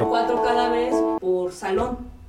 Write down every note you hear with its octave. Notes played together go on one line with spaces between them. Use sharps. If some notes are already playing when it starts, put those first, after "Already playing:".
Already playing: A3 E4 F#5
A3 E4
A3 E4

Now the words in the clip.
son cuatro cadáveres por salón.